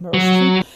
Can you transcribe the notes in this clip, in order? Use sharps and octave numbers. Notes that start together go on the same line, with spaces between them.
F#3